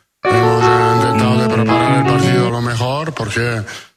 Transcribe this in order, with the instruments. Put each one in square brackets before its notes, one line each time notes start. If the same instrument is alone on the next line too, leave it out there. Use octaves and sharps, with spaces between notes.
[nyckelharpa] F#4 [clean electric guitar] D5
[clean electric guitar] A4
[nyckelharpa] F#4 [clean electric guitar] A4
[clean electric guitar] A4
C#4
A2
A3
A2
[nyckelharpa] E4 [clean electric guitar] G#4
[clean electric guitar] C#3
[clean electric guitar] C#3 [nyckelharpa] F#4
[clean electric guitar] F#3